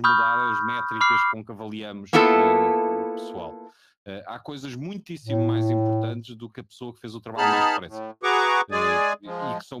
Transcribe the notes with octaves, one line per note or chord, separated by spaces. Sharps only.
B5 C#6 D#6 F6 G6
B5 D6 F6 C7
A#3 B3 E4 F4 A4
A2
B3 D#4 G#4 A5 B5 F6
A2
F#4 G#4 B4 A#5 C#6 D6
G#3 G#4 D5 G#5
F3 G#3